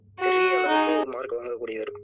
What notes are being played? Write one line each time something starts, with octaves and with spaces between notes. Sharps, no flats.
F#4
D#4 G#4